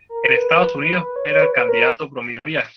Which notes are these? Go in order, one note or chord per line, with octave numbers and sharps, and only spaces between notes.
A#4
A#4
B4
C#5
C#5
B4
B4
A#4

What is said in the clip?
En Estados Unidos era el candidato pro